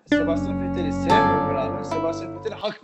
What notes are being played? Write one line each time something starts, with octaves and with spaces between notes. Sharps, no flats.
F#1 C#4 D4
G1 A4 D5 G#5
E4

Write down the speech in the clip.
Sebastian Vettel'i sevmememe rağmen Sebastian Vettel'e hak